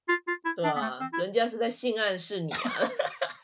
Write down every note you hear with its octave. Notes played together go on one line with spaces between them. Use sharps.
F4
F4
E4
D4
B3
A3
C4
E4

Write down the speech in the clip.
对啊，人家是在性暗示你啊，